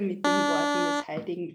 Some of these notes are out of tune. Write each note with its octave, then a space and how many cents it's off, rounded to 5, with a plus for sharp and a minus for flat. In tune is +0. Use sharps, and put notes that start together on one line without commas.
D4 -20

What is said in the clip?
mit den Worten des heiligen